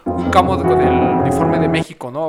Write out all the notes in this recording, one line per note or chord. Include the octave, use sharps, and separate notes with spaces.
F2 F4
F2
C#3
E3 F#4
F2
F2
C#3
E3